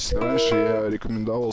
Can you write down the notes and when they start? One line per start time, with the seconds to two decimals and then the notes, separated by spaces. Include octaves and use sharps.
0.11 B4
0.21 E4
0.31 A#4
0.52 E4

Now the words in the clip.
если раньше я рекомендовал